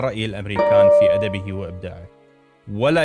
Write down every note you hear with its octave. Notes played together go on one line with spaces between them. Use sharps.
A#4 D5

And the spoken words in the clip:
رأي الأمريكان في أدبه وإبداعه ولا